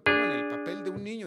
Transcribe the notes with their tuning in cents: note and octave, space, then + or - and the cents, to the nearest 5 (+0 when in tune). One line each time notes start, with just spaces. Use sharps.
D4 -10 G#4 -20